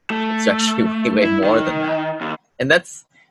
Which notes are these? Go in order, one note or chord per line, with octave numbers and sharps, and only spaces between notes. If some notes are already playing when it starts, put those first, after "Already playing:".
A3
E4
D#3
D#2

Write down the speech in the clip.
it's actually way, way more than that. And that's,